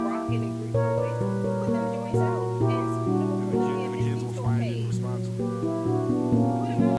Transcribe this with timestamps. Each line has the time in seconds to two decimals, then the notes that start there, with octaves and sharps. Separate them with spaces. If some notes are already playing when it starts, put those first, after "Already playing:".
Already playing: A#3 E4 G4
0.29 A#2
0.74 A#2 A#4 C#5
0.98 B4 D5
1.21 G3 G4 B4
1.44 A#4 C#5
1.67 A#3 A#4 C#5
2.14 A#2 F#4 A#4
2.60 A#2 E4 G4
3.07 G3 D4 F#4
3.53 A#3 F#4 A#4
4.00 A#2
4.46 A#2
4.93 F#3
5.39 A#3 G4 B4
5.62 E4 G4
5.86 A#2 D4 F#4
6.09 B3 D4
6.32 A#2 A#3 C#4
6.78 F#3 A#3 C#4